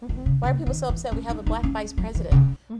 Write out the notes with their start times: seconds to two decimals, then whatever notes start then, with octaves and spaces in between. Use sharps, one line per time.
0.09 D#3
0.26 C#3
0.43 C#3
0.66 D#3
0.89 E3
1.12 C#4
1.29 D#4
1.47 D#4
1.63 C#4
1.98 F#3
2.15 E3
2.32 C#3